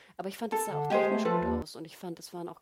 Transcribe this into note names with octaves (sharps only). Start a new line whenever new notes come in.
A4
D3
G#3 G4 G#4 C5
A3
F3 F4 A4 B4
D#2